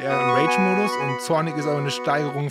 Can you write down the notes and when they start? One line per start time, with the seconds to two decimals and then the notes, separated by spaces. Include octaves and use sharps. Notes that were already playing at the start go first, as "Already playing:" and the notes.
Already playing: F#4
0.09 B3 D#6
0.28 C#6
0.47 F#4 G#5
0.84 B3 C#6
0.92 B5
1.00 G#5
1.08 B5
1.21 F#4
1.59 B3
1.96 F#4